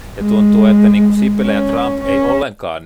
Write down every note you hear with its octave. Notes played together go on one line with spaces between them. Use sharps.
G#3
C#4
C#4